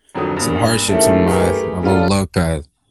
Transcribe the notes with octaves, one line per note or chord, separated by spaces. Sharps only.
G#1 F2 D3 F#3 D#6
G2 A#2
D#3 A3 C#4 E4 G4 A4
A3 G4 G#4 A#4 B4
G3 C#4 F4 A4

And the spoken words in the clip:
some hardships on my my little love path.